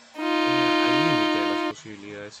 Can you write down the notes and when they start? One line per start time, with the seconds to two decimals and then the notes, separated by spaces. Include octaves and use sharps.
0.19 D#4 F4